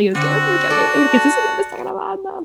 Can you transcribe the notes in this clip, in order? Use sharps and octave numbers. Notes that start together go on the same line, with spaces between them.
D3 C4 F#4
D4 A4 D5
A5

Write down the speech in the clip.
Yo, ¿qué? ¿Por qué, me- por qué ese señor me está grabando?